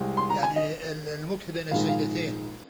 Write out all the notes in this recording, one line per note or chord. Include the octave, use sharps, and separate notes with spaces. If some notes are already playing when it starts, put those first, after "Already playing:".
Already playing: C2 C3 G#3
C6
A#5
G#5
D#5
A#1 G#2 D#3 G#3 F5
F5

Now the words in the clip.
يعني المكث بين السجدتين.